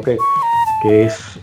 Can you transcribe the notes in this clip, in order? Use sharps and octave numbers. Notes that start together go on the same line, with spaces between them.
C#6
A#5
A5
E5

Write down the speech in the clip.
que, que es